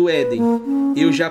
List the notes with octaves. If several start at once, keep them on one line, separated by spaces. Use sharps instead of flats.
B4
A#3
C#4
C#4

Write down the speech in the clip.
o Éden, eu já